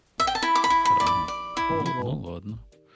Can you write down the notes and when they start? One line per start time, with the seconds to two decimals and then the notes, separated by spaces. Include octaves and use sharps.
0.20 E5
0.27 G5
0.35 A5
0.42 E4 B5
0.55 D6
0.64 B5
0.70 E4
0.85 B5
1.00 D5
1.07 D6
1.28 D5
1.57 E4
1.86 E4